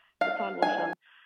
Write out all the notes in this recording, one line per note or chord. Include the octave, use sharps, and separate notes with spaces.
F5
G#5